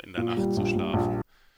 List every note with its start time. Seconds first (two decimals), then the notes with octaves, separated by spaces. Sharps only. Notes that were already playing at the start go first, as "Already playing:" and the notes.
0.17 A#2
0.37 G3
0.57 A#1
0.75 A#1
0.93 A#1